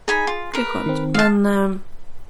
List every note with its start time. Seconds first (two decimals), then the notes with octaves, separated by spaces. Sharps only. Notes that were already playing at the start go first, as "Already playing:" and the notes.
0.08 D#4 G#4 G#5 B5
0.27 F4
0.53 A#4 B4
0.86 D#3 C4
1.14 F5 A5